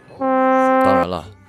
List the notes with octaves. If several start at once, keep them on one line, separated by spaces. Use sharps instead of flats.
C4